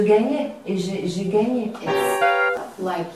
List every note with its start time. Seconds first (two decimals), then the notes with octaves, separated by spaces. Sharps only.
1.86 F#2 A#2 G4 C#5 G5 A#5
2.21 B4 F5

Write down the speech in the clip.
gagnais. It's like